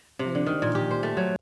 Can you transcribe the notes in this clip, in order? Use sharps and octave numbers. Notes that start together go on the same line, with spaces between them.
C3
D3
D#3
A#2
G4
C5
A3
F#3